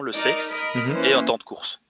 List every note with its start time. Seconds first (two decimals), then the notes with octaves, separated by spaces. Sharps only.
0.14 D#4 A#4 D5 D#5
0.49 A#4 D#5 B5
0.91 E3 A#3 C#4 C5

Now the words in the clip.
le sexe mhm. et un temps de course.